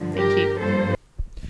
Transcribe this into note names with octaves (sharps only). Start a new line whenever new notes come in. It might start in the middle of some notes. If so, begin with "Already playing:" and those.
Already playing: G2 D3 F3
G4 A#4
G2 F3 A#3 A4 C5